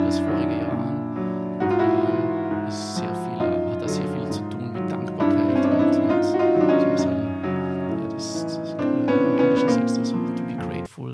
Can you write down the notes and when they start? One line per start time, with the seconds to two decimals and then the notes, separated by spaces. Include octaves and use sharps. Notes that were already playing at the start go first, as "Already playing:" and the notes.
Already playing: F#2 D4 E4
0.27 D#3 F#3
0.71 A#2
1.16 F#3
1.60 G#2 F#4
1.70 F4
1.79 E4 F#4
2.06 E3
2.51 G#2
2.96 F3
3.40 F#2 D#4 F4
3.86 D3 F#3
4.30 G#2
4.75 D#3 F#3
5.20 G2 D4 E4
5.48 C4
5.56 C#4
5.64 E3 D4
5.71 D#4
5.79 D4 E4
6.09 G#2 D#4 F4
6.34 F#4
6.39 D#4 F4
6.55 D#3 F#3
6.61 D4
6.69 C#4 D#4
6.98 F#2
7.43 C#3 F#3
7.88 A2
8.34 E3
8.78 A2 C4 D4
9.08 B3 C#4
9.24 E3
9.39 B3 C#4
9.56 B3
9.68 A#2 A#3 C4
10.14 F3
10.58 F2